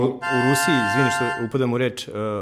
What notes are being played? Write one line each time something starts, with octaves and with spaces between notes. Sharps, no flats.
F5 A5 C6 F6 G6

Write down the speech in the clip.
u, u Rusiji, izvini što upadam u reč, uh,